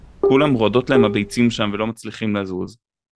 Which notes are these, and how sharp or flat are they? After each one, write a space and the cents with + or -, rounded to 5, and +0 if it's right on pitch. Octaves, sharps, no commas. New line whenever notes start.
G4 +15
G4 +45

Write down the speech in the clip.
כולם רועדות להם הביצים שם ולא מצליחים לזוז.